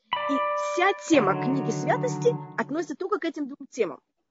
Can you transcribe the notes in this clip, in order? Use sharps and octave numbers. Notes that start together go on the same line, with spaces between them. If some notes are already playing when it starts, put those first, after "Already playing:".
D5 B5
D3 D#3 F#3